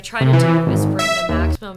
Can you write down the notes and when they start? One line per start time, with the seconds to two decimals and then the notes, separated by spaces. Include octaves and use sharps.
0.21 C3
0.33 E3
0.67 G#1
0.99 E5
1.29 D#2